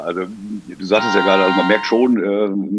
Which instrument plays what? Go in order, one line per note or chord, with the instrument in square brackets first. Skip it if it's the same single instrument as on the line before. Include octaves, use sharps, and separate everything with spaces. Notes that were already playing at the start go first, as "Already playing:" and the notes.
[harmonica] F5 G5 [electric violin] A#5 C6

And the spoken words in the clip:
Also du sagtest ja gerade, also man merkt schon, äh,